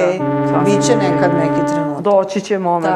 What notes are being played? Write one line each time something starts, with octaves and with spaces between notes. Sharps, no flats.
C#3 D4